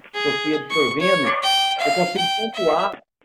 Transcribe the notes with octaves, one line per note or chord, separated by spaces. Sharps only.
G#4
C#6
C#5
G5
F5
G5
E5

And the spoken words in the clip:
que eu fui absorvendo, eu consigo pontuar